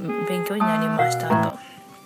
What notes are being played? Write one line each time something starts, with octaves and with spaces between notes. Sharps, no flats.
G#4
A3 A5 D#6
B2 A#4 F5 F#5
A2 E3 A#5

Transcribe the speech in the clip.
勉強になりましたと。